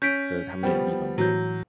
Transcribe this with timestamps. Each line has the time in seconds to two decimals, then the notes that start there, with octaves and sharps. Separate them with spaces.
0.02 C#4 G6 B6 D7
0.63 F3 G3 B3 G5
1.18 A2 E3 F#3 G6